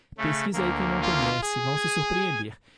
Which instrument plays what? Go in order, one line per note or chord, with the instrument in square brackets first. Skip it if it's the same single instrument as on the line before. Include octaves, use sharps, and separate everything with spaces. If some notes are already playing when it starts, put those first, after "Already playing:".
[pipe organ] C#3 A3
D2 A#3
[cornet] F4
G#4
[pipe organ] G#5